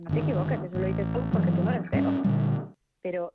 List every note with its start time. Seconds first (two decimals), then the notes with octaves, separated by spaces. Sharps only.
0.09 G1 D#3
0.75 A1
1.33 G2 E3 F#3
1.93 G#2 G3 B3 C#4
2.24 A#2 D3 G3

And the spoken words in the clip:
no te equivoques, eso lo dices tú porque tú no eres feo. Pero